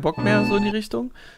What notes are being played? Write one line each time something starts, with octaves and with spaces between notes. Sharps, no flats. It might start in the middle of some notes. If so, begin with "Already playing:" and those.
C#2 B2 F#3 B3 D4 A5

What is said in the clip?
Bock mehr, so in die Richtung.